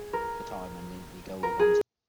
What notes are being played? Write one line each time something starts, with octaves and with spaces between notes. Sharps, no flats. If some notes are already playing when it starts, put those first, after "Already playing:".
Already playing: G#4
A#4
A#4
G#4